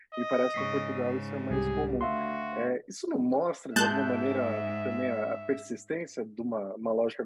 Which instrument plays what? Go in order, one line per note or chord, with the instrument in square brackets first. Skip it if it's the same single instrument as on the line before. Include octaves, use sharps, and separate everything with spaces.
[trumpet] D#5
[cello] G#2 C#3 [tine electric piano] C#6 B6 C7
[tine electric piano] C2 G4 [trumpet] G#4
[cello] D2 [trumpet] F#4 [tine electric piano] E5 F5 C6
[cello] G#2 [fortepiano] G#3 [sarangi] E5 [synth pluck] A5 F#6 G6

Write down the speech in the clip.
e parece que em Portugal isso é mais comum. É, isso não mostra, de alguma maneira, também a, a persistência de uma, uma, lógica